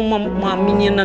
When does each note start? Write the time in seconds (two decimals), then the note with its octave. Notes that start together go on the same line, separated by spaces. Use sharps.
0.24 F#3 B4
0.35 C#5
0.46 F#3 B5
0.57 G#5
0.68 A#2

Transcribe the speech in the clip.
uma, uma menina